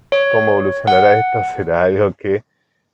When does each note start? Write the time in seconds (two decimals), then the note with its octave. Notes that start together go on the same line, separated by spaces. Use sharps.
0.12 C#5
0.87 F#5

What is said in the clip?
¿Cómo evolucionará esto? Será algo que